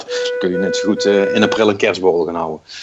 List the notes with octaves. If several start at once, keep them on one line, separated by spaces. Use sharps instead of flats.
B4
B4
B4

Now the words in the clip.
Dan kun je net zo goed uh, in april een kerstborrel gaan houden.